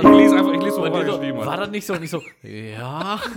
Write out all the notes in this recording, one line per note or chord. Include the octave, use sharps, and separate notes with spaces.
C#4 D#4 G#4 D#5 C6